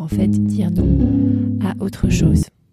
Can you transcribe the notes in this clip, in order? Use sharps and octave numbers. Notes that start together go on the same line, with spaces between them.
G#2
C2 G2 C#3 F3
G#2 A#3 B3 C#4
A#1 G2 B2 F3
E2 C3 D#3 G#3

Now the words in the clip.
en fait dire non à autre chose,